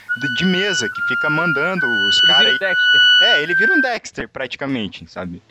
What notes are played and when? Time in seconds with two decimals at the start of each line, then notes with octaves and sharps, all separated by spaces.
0.11 F#6
0.95 F6
1.80 F#6
2.64 F#6
3.48 G6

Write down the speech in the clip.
do- de mesa, que fica mandando os Ele caras vira aí. o Dexter. É, ele vira um Dexter, praticamente, sabe?